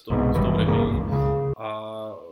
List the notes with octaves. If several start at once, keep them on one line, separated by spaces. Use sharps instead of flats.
C2 G#2 B2
G#1 G2 E3
D#1 G2 C#3 A#3
C#2
C#3